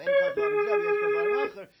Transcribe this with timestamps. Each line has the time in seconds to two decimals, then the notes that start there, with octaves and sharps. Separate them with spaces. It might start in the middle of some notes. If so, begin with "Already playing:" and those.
0.07 C#5
0.37 G#4